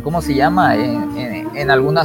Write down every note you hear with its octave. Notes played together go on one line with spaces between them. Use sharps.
D#4
D4
D#4
F4
G4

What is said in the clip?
¿cómo se llama? En, en, alguna